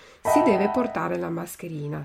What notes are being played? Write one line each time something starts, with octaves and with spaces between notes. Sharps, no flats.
D#5 E5 F#5 G5 A5 B5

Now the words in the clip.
si deve portare la mascherina.